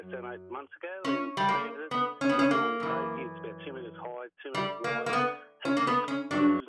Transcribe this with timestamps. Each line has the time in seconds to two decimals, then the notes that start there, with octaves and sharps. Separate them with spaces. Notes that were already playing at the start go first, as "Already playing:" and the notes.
Already playing: F#2 F#3
1.05 C#4
1.37 G3
1.49 A#3
1.91 B3
2.21 C#4
2.29 B3
2.39 C#4
2.51 A#3
2.80 F#2 E3
4.55 G3
4.84 A#3
5.06 A#3
5.13 B3
5.65 C#4
5.77 A#3
5.87 B3
6.08 C#4
6.31 G2 F#3 D4